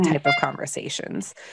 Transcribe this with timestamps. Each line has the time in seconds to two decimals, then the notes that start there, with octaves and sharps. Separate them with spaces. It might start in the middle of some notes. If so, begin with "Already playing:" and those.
0.25 F5